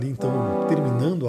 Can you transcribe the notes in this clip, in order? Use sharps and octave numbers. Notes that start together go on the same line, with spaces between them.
E3 G3 B3 C#4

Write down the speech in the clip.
ali então terminando